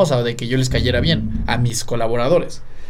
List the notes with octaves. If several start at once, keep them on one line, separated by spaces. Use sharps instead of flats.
F2 C4
G#1 A3
A3 B3
B2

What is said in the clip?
O sea, de que yo les cayera bien a mis colaboradores.